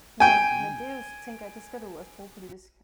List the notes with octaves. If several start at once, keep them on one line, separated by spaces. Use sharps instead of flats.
G5 G#5